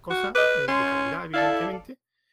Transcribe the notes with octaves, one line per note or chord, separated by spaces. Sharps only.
F#4
B4 D#5 D6
C#4 C6
E4 A4 D5 F5